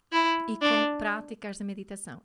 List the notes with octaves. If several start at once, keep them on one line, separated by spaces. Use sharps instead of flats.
E4
D4